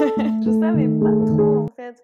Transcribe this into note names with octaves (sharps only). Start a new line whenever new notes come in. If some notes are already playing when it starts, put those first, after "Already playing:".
Already playing: A4
A3
A3
D#3
A3 G#4
A4
D#3
G#4